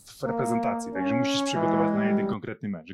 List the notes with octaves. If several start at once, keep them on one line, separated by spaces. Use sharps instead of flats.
A#3
C#4
E3 G#3
G3